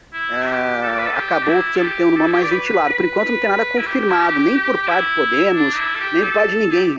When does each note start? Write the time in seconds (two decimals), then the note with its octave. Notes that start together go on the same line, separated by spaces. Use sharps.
0.13 E4
0.47 G4
0.82 A4
0.90 D5
0.99 B4
1.07 A4
1.16 G4
1.43 D4
1.49 E4
1.76 A4
1.83 G4
2.16 A4
2.26 E4
2.33 G4
2.43 D5
2.51 B4
2.67 B4
2.85 B4
3.18 B4
3.51 B4
3.78 E4
3.86 G4
4.10 E4
4.20 G4
4.54 G4
4.83 G4
4.88 E4
5.54 D4
5.78 E4
5.95 A4
6.00 G4
6.23 A4
6.73 G4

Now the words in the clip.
Uh, acabou sendo tendo o nome mais ventilado. Por enquanto não tem nada confirmado, nem por parte do Podemos, nem por parte de ninguém.